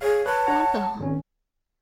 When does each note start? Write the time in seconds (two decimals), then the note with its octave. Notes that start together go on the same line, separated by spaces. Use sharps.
0.01 G#4 C#5 F5
0.26 B4 C#5 A5 F#6
0.46 C#5 F#5 A#5
1.00 G#1 C#4